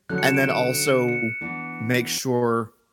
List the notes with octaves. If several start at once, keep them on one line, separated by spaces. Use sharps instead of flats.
D3 F#3 C#4 E4 A4 F#6
C#7
E7
D7
C#7
C#7
E3 B3 D4